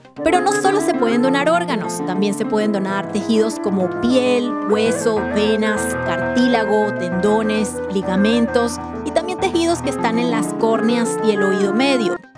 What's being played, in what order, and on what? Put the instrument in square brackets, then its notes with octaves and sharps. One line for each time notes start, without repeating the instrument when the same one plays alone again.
[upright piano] D3 [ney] D5
[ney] A4
[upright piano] C4 [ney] G#4
[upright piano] D3 [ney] G#4
[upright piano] D3 [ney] G#4
[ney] D4
[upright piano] D3 [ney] E4
[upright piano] C4
[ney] F4
[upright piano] D3 [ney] G#4
[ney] A4
[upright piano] F3
F3
F3
A3
F3
D3
A3
D3
C4
[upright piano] G#3 [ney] E4
[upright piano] E3
E3
G#2
G#3
D4
D4
G#2
[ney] G#4
[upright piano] E3 [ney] F4
[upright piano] G#2
[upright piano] G#3 [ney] D4
[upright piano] G#3
[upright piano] G#3 [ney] D4
[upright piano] G#3
[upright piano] G#2 [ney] B4
[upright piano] E3
[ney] D5
[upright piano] A3 [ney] C5
[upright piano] E2 [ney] C5
[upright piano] A3 [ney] D5
[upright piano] A3 [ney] C5
[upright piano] A3 [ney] C5
[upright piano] E2
B2
E4
E2
E2
A3
A3
B2
E4
E2
E2
[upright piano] D4 [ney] C5
[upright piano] E2 [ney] B4
[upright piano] D4 [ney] B4
[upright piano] D4
[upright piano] E2 [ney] D5
[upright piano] D4 [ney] C5
[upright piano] E2 [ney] D5
[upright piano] E2 [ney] C5
[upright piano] D4
E2
A3
D4
A3
E2
E2
B2
[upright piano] C4 [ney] G#4
[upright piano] F3
[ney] D4
[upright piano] F3 [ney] E4
[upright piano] D3 [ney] D4
[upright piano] G#3 [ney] E4
[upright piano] D3 [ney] F4
[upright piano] C4 [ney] G#4
[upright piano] F3 [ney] B4
[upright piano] D3 [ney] A4
[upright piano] G#3
[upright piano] D3 [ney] G#4
[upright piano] G#3
[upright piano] D3 [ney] F4
[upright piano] G#3
D3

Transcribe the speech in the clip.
Pero no solo se pueden donar órganos, también se pueden donar tejidos como piel, hueso, venas, cartílago, tendones, ligamentos y también tejidos que están en las córneas y el oído medio.